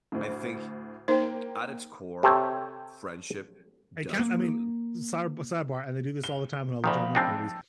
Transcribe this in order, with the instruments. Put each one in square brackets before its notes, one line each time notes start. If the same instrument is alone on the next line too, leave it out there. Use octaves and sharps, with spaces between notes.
[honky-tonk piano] D2 A2
[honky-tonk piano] A#3 G5 [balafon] D#4 C5
[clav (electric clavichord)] C3 G4 A4 C#5 G5
[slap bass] A#3
[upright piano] G7
[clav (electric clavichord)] D2 A#2 D#3 [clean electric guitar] F3 F5 B5
[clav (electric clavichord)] C4 D4 D#4 [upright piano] G5 A5 E6